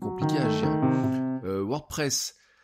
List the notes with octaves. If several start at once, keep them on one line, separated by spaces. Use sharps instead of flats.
F#3
D#3
A3
D#3
C3
C3